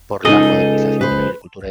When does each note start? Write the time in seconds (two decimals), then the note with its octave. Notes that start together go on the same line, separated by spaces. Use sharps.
0.25 C#2 D#4 G#4 A4 D#5
1.01 B4 C5